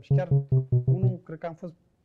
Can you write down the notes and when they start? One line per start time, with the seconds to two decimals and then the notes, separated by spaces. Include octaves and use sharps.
0.11 C#3
0.31 C#3
0.52 C3
0.72 B2
0.88 C3
1.03 B2